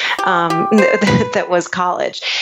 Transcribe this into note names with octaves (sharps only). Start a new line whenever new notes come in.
G4
G4
C5
B4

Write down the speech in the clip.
um, that was college